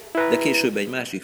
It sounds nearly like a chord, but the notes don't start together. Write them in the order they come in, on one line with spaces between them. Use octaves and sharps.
E4 B4 A#5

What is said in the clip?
de később egy másik